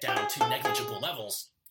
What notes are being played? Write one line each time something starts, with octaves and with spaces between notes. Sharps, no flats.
G4
G#4
A4
G#4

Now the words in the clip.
down to negligible levels